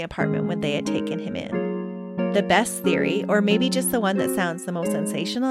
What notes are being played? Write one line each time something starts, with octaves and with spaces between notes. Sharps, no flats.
D#3 G#3 C#4 G#4
G#3 D#4 A#4 C#5
F#3 A#3 F4 G#4 C#5
F#3 A#3 F4 A#4 C#5
F#3 C#4 G#4 C5
F#3 C4 F4
C4 F#4 C5
G#3 D#4 G#4 C#5